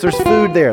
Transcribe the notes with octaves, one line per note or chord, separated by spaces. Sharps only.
G4
B4
F#4
F4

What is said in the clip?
There's food there.